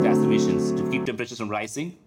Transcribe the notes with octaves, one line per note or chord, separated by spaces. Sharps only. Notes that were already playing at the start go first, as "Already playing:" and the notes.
Already playing: D3 F#3 A3 C4